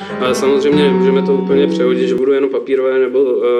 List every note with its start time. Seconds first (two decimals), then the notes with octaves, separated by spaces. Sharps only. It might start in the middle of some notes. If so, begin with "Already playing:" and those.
Already playing: G3
0.10 G#3
0.25 A3
0.72 F#3
1.50 E3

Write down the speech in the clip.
Ale samozřejmě nemůžeme to úplně přehodit, že budou jenom papírové nebo